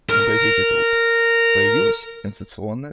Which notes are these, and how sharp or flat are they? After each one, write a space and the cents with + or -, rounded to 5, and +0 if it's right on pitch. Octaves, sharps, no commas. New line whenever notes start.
A#4 -10